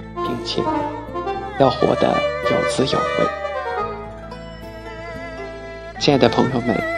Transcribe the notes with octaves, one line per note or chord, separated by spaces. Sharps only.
F4
F4
D#4
D4
F4
G4
D#5
D5
D5
D5
D5
D5
D#5
D5
D#5
D5
C5
A#4
G#4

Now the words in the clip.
并且要活得有滋有味。亲爱的朋友们，